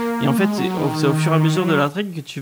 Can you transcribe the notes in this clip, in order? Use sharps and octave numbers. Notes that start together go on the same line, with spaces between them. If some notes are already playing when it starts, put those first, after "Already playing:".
Already playing: A#3
A#3
G#3
F#3
D#3
F#3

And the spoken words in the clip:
Et en fait, c'est au, c'est au fur et à mesure de l'intrigue que tu